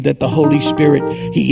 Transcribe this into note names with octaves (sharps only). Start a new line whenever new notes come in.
A2 F3 G4
D#4
D#4
G4
D#4
G4
A4
A#4
C2 A#2 F3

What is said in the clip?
that the Holy Spirit, He